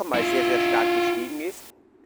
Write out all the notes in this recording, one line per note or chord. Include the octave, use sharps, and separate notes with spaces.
E4 F4